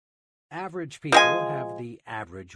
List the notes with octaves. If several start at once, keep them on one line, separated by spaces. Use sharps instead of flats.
F3 G#3 G#5